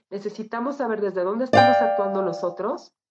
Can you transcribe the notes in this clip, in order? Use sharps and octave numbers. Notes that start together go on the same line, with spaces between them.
D5 F5 G5